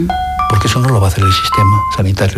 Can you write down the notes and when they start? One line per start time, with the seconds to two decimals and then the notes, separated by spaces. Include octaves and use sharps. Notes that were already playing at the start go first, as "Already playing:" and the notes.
0.10 F#5
0.39 D6
1.22 E6
1.52 C6